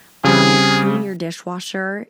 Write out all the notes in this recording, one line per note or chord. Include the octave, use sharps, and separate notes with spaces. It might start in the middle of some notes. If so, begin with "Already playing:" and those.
C#3 G3 C4 G#4